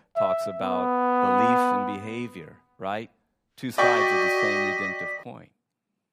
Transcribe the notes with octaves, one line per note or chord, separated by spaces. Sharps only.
E5
B3
F#4 D5 D#5 G5 C#6 B6